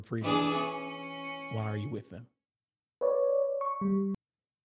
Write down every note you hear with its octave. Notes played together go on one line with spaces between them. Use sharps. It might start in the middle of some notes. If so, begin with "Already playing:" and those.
E3 D4 G#4
C#4
B4 C#5 D5
C#6
G3